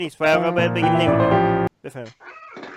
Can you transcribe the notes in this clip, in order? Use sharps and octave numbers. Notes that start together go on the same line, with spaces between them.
E5
F3 F5
A#2
E3 G5
E5
A1 D5
C5
F3 G4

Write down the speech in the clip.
نیست. فقط باید بگیم نمی‌دونیم. بفهم